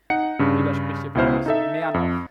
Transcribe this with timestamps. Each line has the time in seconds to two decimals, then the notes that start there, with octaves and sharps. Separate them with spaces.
0.10 D#4 F#5 C#7
0.39 G2 C#3
1.15 C#2 B2 E4 C5 F6
1.46 D#4 A4 E5
1.94 F2